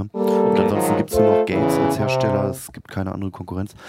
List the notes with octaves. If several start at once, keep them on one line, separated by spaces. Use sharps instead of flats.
G3 A#3 A4
G#2 D#3 F3 F#3
A3 F4 A4 C5
E2 C#3 E3
C3